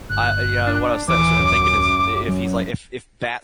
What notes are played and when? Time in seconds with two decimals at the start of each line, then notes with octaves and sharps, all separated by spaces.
0.10 G1 F#6
0.66 D4
1.08 D#1 D#2 E3 D6
1.39 F#2
2.28 F#3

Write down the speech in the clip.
I you know what I was th- thinking is if he's like if if Bat